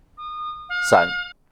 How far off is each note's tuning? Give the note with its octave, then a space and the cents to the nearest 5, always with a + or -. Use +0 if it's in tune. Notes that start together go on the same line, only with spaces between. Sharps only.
D#6 -30
F5 +40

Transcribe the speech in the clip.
三，